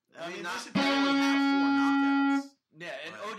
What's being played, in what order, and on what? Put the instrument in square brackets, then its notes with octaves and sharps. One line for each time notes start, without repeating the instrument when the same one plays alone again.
[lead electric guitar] C#4 G#5